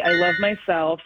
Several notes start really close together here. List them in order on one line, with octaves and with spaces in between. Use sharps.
A6 F#6 C7 A#6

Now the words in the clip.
I love myself.